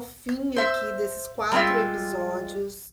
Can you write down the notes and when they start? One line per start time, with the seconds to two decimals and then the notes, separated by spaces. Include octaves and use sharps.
0.56 C5 E5
1.52 G3 G#3 C4 F4 E5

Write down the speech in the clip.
fim aqui desses quatro episódios